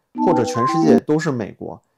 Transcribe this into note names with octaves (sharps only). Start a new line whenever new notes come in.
B3 D#4 A5
B4 G5
C6
E4 G5
A#3 D4 G4 F5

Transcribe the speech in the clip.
或者全世界都是美国，